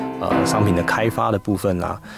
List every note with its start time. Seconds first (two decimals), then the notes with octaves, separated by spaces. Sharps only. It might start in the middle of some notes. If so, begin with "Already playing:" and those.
Already playing: C2 C3 A4
0.31 C2 C3 E3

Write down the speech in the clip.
呃商品的开发的部分啦，